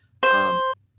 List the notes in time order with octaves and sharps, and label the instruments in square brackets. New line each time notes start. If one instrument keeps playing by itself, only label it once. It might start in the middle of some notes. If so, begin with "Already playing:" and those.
[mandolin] C5